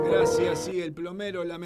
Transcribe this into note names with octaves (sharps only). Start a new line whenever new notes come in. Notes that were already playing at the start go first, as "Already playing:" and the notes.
Already playing: D#3 A#3 D4 F4 A#4
B4
A#4
B4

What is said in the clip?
Gracias, sí, el plomero.